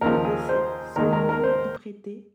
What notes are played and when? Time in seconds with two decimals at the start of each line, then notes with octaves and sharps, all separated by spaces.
0.01 D#2 C#3 F3 A#4
0.25 G#4
0.49 C5
0.96 D#2 D#3 G#3 A#4
1.13 A#4
1.29 A#4
1.44 C5